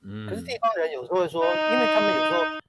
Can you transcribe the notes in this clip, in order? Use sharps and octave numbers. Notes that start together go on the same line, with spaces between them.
D#4